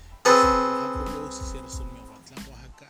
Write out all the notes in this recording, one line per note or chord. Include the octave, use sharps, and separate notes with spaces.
C4 G#4 A4 B4